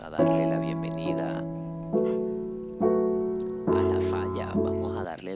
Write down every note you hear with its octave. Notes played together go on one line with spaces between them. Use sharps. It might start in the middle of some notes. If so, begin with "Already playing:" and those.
E3 C#4 E4
E3 C#4 E4
F#3 A3 F#4 B4
F#3 A3 F#4 B4
F#2 F#3 A3 E4
F#2 F#3 A3 E4